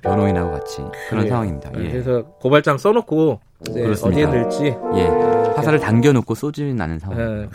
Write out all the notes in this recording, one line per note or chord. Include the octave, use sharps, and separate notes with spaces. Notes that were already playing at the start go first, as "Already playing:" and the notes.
A4 B4 D5 F#5 G5
E2 A2
F#3 G3 A#3 D#4
B3 F4 A4 A#4
C#2 E3 A#3